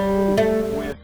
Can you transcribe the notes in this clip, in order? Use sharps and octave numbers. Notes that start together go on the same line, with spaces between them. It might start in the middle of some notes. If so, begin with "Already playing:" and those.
Already playing: G3
A3